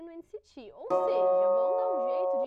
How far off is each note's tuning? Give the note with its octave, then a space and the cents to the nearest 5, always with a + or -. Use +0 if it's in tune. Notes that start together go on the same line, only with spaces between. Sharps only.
F#3 -20 D#5 +0